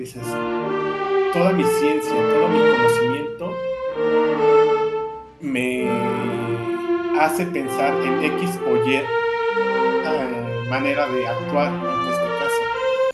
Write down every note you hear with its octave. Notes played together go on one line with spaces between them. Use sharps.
D#3 A#3 D4 F4
G4
A4
D#3 A3 D4 A4
A#4
C5
D#3 A#3 D4 A#4
A4
G3 A#3 D4 A4
F4
F3 C4 G4
A4
A#4
G3 C4
C5
F3 C4
D5
A#4
C5